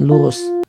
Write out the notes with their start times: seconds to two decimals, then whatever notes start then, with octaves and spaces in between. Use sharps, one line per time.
0.11 F4